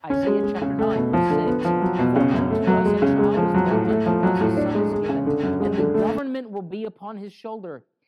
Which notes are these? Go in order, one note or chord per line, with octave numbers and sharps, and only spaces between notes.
C#4
G#3
G#3
C#3
A3
B2
F3
D3
B3
F3
F#3
B2
C#3
F#2
A3
F#3
G#3
C#3
G#3
F3
F#3
A2
A3
F3
F#3
A2
D4
G#3
G#3
C#3
D3
F#2
G#3
D3
A3